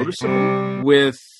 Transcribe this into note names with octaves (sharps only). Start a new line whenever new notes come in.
C3 G3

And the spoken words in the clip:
noticeable with